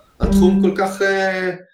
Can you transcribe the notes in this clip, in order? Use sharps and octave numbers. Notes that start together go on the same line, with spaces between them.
G3